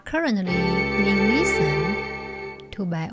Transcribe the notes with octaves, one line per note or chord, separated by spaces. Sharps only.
C#2 G4 A4 C#7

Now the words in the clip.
currently being listened to by